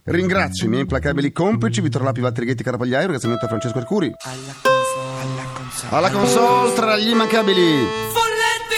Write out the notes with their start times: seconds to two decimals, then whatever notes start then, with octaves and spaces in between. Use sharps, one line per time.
0.07 G1
0.35 F#2
0.61 F#3
0.88 D#2
1.09 E3
1.53 A#2
3.25 E5
4.65 C5
6.23 G3 B3 G4 B4
7.12 A3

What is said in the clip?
Ringrazio i miei implacabili complici, Vittorio Lapi, Valtteri Ghetti, Carapagliaio, ringraziamento a Francesco Arcuri. Alla console, alla console, Alla console tra gli immancabili.